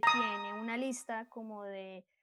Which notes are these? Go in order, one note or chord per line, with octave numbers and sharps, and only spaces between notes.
A#5 D#6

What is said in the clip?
tiene una lista como de